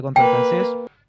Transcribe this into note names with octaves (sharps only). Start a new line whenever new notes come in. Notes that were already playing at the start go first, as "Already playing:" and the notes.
A#3 B4 G5